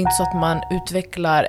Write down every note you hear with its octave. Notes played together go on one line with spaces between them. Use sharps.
C2 F#5 A#5